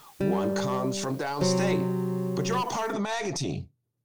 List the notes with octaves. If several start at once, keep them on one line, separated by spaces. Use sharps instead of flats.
G3
C3 F#3